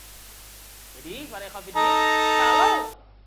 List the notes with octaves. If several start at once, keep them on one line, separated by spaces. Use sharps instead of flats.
D#4 A4 A#5